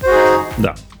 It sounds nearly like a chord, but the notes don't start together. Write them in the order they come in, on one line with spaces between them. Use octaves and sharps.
C5 F#4 G#4 D#4